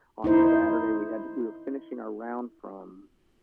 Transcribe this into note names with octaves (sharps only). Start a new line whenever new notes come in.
D#4 E4 C5